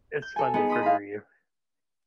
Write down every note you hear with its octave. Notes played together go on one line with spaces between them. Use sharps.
G6
A4 G#5
B3 D#4 G#4 B4
B5 C6 D#6
F5 B5